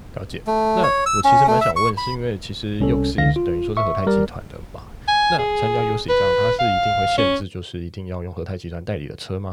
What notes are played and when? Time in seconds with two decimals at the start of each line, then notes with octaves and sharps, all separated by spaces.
0.47 A3
0.83 C#5
1.06 E6
1.24 C#4
1.48 A3
1.61 E5
1.76 C#6
1.98 B5
2.80 C2 C#4 A4
3.18 C#2 D3 F5 A#6
3.36 F4
3.77 E5 C#6
4.06 G3 A#4 D5
5.08 G#5
5.39 G#4
6.09 B4
6.59 F5
7.18 C#4